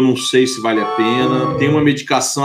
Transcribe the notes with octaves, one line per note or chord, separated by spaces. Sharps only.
D6
A4 F#5 C#6
D3 C4 D#4 B4
A#2 C#3 A#4